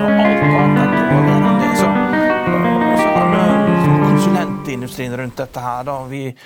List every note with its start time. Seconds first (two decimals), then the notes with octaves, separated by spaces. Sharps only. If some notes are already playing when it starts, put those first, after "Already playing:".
Already playing: G#3
0.08 C#4
0.25 F4
0.42 D3
0.58 G3
0.76 B3
0.93 E4
1.10 D3
1.27 G3
1.45 A#3
1.62 D4
1.79 G3
1.95 B3
2.13 D#4
2.30 F#4
2.47 F3
2.64 A#3
2.81 D#4
2.99 G4
3.16 F3
3.32 G#3
3.49 C#4
3.67 F3
3.84 D3
4.02 G3